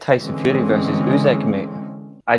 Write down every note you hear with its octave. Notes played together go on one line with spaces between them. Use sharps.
D3 E3 G#3 C4 C#4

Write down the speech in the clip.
Tyson Fury versus Usyk, mate. I